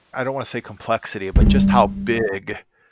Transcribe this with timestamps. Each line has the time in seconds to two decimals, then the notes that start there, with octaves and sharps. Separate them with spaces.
1.36 C#3
1.41 G#3
1.46 G3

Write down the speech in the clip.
I don't want to say complexity, but just how big